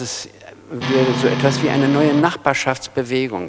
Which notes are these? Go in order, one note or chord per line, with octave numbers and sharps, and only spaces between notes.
C#3 B3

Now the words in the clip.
es so etwas wie eine neue Nachbarschaftsbewegung